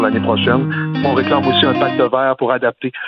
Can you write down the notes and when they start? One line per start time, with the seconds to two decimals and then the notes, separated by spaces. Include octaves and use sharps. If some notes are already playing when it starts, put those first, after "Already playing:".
Already playing: C4
0.12 G2
0.43 D#3
0.72 D#3
0.95 C4
1.02 G2 D4
1.16 D4
1.23 D#4
1.33 G2
1.43 F4
1.62 C3 D#4
1.75 F4
1.88 D#4